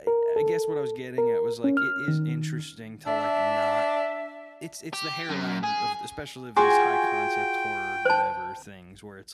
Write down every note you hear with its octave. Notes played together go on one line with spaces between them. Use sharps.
A#4
A4
A#4
C#4
F6
D#3
D4 E5
G4
F#2
G#4
F4 F#4 G#4 G5 G#5 D6
C5 A5